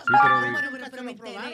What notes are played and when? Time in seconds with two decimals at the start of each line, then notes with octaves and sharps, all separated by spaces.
0.07 F6
0.14 G#5
0.20 D6
0.26 A6